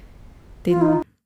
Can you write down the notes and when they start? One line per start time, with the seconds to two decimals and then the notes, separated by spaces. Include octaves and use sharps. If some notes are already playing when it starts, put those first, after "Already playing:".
0.67 F4
0.82 D#4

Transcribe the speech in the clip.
Denn